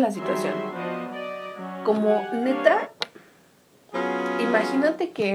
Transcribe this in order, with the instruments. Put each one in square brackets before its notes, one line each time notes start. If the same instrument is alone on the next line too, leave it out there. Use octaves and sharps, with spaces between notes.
[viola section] D#3 F#3 G3 G#4 E5 C6
F3 B3 D4 F#4 C5 D#5
F#3 D5 D#5
F#3 C#4
G4 F#5 G#5
G3 A#3 C#4 D4 C#5 F5
[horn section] F#3 B3 C#4 F4 G#4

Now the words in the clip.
la situación. Como neta, imagínate que